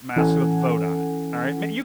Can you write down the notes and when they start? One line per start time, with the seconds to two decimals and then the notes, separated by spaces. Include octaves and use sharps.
0.16 E3 C#4 A4 F#5 G#5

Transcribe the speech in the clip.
mask with vote on it. All right, you